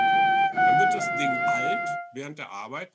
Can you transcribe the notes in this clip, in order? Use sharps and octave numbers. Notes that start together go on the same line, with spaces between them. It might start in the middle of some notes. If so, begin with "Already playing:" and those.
Already playing: G5
F#5
F5